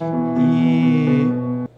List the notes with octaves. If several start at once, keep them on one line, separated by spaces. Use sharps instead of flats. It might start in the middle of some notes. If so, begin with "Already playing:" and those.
Already playing: E3
B2
B2
B2
B2
B2
B2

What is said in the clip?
E